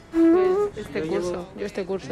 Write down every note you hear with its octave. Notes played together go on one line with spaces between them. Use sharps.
E4
F#4
G#4